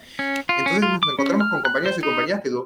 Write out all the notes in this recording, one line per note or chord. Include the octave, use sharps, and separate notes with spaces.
C#4
F4
C#4
F4
D6
C#4
F6
F#6
C5
D#4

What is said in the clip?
Entonces nos encontramos con compañeros y compañeras que